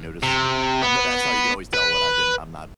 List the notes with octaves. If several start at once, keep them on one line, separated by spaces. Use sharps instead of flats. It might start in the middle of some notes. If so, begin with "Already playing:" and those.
C3
B3
B4